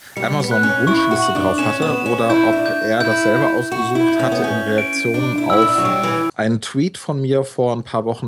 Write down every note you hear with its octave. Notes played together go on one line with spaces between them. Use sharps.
G3 C#7
B3
F#6
C#4
E4 C#6
F#4
F#7
D4
C#4 E7
B3
E7
C#4
E4 G6
D4
G6
E4 G6
G6
F#4 E7
E4
G6
C#4
B3
C#4 G6
D7
D4 D7
E4
E4 E6
D4
F#3
G3 D7
E3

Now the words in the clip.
Amazon-Wunschliste drauf hatte oder ob er das selber ausgesucht hatte in Reaktion auf einen Tweet von mir vor ein paar Wochen.